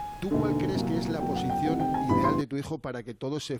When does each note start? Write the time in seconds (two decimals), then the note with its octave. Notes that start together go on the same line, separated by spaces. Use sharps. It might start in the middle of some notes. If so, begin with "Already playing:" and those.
Already playing: G#5
0.31 E1 D#2 D3
0.75 C2 A#2 F#3
1.20 F#1 E2 B2 F#3 A3 G5
1.35 F#5
1.50 G5
1.65 D2 C3 D#3 G3 C4 F#5
1.80 G5
1.94 G#5
2.09 A1 G2 E3 G3 B3 B5
2.24 C6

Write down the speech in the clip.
¿Tú cuál crees que es la posición ideal de tu hijo para que todo ese